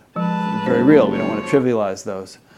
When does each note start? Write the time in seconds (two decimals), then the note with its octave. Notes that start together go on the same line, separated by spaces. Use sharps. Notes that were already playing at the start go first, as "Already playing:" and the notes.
0.16 F3 G#3 B4 A5
0.66 F#1 C5
1.13 F3 C#5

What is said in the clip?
very real. We don't want to trivialize those.